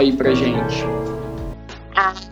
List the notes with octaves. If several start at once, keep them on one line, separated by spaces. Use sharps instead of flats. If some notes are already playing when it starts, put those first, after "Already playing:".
A#1 E3 C#4 D5
C2 A4 G#5 A5 G6
A#3 G#4 C5 D5 G#6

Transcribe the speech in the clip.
aí pra gente. Ah,